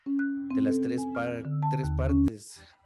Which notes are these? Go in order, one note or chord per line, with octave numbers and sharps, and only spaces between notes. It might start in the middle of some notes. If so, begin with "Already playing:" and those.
C#4
F#6
C4
A4
G#5
F6
D3
A5
D#2
C#4